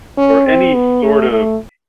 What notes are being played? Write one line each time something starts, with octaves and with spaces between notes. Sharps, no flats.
C#4
C4
B3
A3
A3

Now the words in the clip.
Or any sort of